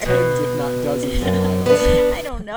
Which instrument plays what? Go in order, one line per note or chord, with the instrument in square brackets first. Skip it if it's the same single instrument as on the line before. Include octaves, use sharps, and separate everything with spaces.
[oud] B2
[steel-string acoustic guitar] F#2
[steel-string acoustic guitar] B3 D4 [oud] B4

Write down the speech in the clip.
Tens, if not dozens of miles. I don't know.